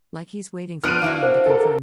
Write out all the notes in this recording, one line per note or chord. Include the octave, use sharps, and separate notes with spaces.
F3 B3 D4 F6 D7 D#7
D4 E4 F#4 F5
C5
A4 A#4